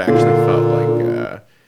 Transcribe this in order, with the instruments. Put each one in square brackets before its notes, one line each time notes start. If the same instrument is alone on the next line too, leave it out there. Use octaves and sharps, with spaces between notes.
[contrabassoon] A#2 [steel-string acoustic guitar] D3 F4